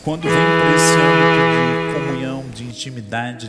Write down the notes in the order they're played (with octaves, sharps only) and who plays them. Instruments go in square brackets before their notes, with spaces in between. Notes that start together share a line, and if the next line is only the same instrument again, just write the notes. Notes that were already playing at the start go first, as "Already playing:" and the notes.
[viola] E3 G#4